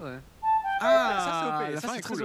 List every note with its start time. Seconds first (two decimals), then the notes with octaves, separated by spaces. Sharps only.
0.43 A5
0.63 G5
0.83 E5
1.04 G5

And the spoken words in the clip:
Ah ouais. Ah, ça, c'est OP, ça, c'est est très cool.